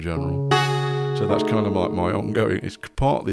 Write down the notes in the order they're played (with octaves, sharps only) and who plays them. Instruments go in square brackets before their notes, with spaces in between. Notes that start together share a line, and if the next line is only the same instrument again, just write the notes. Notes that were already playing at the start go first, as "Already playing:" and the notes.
[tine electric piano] C#3
[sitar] F#4 G#4
[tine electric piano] A3 D#4